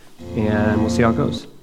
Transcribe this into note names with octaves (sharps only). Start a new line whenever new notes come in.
F2 A#2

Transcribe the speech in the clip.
and we'll see how it goes.